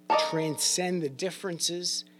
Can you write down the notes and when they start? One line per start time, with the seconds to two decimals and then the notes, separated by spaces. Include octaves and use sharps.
0.10 A4 A#4 D5 D#5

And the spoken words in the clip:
transcend the differences